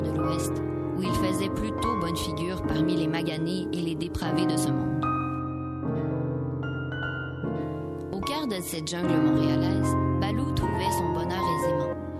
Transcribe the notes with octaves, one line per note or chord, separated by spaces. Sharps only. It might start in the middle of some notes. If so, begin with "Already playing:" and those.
Already playing: C3 D#3 A3 C4 D#4
D#6
C#6
A2 A3 D#4 C6
C6
C#6
C#3 A3 D#4
C3 F#3 C4 D#4
D#6
C3 D#3 A3 C#4
F6
F#6
F6
D#3 A3 C#4 F4
C#6
C3 F3 C4 D#4
C6
A2 F3 A3 A#5
A5
A#5
C6
A#5
C5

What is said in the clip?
de l'Ouest, où il faisait plutôt bonne figure parmi les maganés et les dépravés de ce monde. Au cœur de cette jungle montréalaise, Balou trouvait son bonheur aisément.